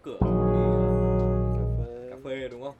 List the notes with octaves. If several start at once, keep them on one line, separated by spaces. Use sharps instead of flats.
A#1 D#3 F#3 G#4